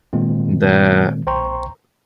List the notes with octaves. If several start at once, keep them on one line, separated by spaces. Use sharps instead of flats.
A#2 D#3 G#3 A#3 C4
B1 C5 G5 A#5 C6 C#6